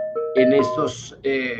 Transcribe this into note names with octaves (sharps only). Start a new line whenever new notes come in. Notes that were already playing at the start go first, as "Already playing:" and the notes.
Already playing: D#5
A#4
D#5
F#4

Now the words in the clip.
en estos